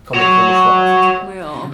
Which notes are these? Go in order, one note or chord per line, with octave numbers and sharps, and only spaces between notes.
F#4 C#5